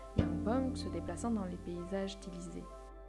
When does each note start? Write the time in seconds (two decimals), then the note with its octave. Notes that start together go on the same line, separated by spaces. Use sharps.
0.18 F2 A#3 D4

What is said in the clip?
Yangbong se déplaçant dans les paysages stylisés.